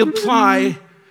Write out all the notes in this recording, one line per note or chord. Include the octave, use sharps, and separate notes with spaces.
D#4
A4
G#4
C4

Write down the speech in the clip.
apply